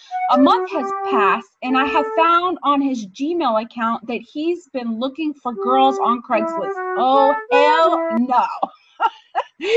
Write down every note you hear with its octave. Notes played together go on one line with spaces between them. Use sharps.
F#5
D5
F#4
G4
A4
G4
E4
G4
F#4
A4
B4
F#4
E4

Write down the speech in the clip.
A month has passed, and I have found on his Gmail account that he's been looking for girls on Craigslist. Oh, hell no.